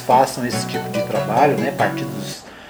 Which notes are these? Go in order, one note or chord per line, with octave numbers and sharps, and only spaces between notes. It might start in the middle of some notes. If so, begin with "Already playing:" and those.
Already playing: B2
F#3 A3
B2 F#3 A3 C#4
F#4 A4
B4 D5
C#3 F#3 C#5 E5
C#5 E5
E4 G#4
C#3 F#3 C#4 E4